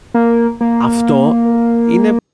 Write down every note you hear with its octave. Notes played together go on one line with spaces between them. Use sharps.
A#3
A#3